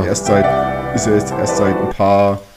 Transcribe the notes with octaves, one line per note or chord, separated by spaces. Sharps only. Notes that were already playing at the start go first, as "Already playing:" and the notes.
Already playing: E3
C2
C3 E5 G5
C2 D5 F#5
E3
E3
C2
C2
E3 A4 C5
C2 B4 D5
C2 F#4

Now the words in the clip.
Ja. erst seit, ist ja jetzt erst seit ein paar